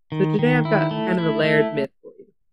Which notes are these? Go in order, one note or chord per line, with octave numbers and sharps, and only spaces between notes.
D#3
D#3
E4
A3
E4
A3